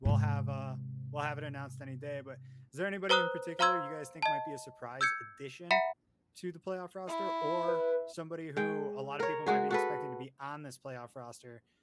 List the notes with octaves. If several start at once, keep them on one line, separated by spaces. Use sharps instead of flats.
G#2 C3
B4 C5 A#5 D#6 F#6
C5 F5 A#5 C6 E6 G#6
D#5 A5
E6 G6 G#6 C#7
E5 F#5 A#5 B5 B6 C#7
E4
B4
G#3 G5
A#4 C#5
G#3 F#4 G#4
F#4 A4 B4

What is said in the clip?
We'll have uh we'll have it announced any day. But is there anybody in particular you guys think might be a surprise addition to the playoff roster, or somebody who a lot of people might be expecting to be on this playoff roster